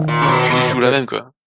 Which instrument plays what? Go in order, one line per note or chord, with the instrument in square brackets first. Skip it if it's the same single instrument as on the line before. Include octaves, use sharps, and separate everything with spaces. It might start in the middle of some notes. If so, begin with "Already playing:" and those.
Already playing: [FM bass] D#3
[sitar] A#2
C#3
B2
B2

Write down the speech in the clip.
plus du tout la même, quoi.